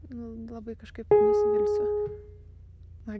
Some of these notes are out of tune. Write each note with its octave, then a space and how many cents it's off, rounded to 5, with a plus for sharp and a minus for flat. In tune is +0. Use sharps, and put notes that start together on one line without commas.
G#4 +5